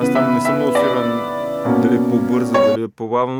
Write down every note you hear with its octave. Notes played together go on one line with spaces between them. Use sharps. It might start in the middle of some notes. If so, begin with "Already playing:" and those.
Already playing: C#3 E3 B3 B4
E5
E5
D5
B2 A#3 C#4
C#5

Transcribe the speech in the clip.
Аз там не съм много сигурен дали е по-бърза, дали е по-бавно.